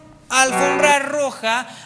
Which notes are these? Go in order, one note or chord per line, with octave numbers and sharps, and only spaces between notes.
B2 F#3 G4